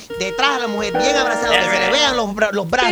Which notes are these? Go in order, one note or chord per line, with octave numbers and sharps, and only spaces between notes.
A#4
A#3 D#4 B4 D5 G5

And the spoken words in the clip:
detrás de la mujer, bien abrazado, que se le vean los, bra- los brazos.